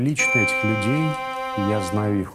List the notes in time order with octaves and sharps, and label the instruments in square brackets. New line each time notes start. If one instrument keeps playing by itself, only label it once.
[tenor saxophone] C4 [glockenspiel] D7